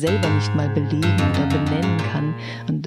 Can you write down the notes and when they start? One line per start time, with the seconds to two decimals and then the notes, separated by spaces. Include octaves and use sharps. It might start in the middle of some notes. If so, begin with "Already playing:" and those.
0.07 G2
0.23 G#2
1.02 G2
1.18 F2
1.34 F#2
1.50 F2
1.66 F#2
1.82 G#2
1.99 A#2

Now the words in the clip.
selber nicht mal belegen oder benennen kann und